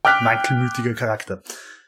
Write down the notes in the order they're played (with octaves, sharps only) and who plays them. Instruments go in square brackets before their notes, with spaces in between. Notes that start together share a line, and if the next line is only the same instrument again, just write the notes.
[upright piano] G5 D6 F6 F#6 B6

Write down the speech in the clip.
wankelmütiger Charakter.